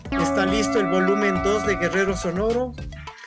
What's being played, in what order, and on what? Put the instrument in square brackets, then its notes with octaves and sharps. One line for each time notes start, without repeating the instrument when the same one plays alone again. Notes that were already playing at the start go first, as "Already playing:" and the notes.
[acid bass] C#4 [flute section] E5 F#5 D6